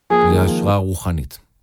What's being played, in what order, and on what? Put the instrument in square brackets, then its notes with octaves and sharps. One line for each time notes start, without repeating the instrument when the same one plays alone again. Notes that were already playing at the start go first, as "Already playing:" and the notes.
[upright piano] F3 A#3 [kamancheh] G#4
[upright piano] D#3 G#3
F3 A#3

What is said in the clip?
להשראה רוחנית.